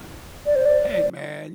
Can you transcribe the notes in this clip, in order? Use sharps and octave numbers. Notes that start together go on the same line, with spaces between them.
D5
C5
D5